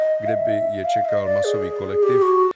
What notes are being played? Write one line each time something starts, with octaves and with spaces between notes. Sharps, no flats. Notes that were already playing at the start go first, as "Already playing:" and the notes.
Already playing: D#5
F5
E5
F5
E5
D#5
D5
G#4
G4
F#4